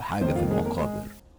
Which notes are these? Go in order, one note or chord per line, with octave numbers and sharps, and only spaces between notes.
F2 D#3 A#3 C4 C5
F4
G#3 G#4
A#3 A#4
G#3 G#4